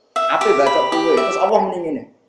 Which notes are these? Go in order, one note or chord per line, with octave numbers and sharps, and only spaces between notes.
E5
G4
B5
G4
E5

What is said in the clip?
apa baca kue, terus Allah mendingin